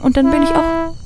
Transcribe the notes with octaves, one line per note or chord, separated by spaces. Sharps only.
E4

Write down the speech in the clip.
Und dann bin ich auch